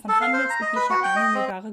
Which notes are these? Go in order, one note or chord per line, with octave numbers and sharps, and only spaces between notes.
A4
F5
C5
A#5
D#5
B4
F#4
G5
D#5
C4